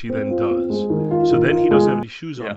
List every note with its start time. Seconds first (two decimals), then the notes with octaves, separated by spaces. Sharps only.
0.10 C4
0.30 F4
0.51 C4
0.70 G#3
0.90 D#3
1.11 F4
1.31 D#3
1.51 F4
1.71 G#3